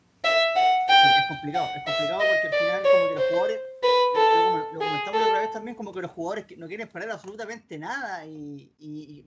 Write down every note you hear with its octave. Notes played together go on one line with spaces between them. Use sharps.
E5
F#5
G5
F#5
E5
D#5
D5
C#5
C5
B4
A4
G#4
A4